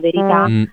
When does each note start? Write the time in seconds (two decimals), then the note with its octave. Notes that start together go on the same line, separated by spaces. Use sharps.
0.16 G3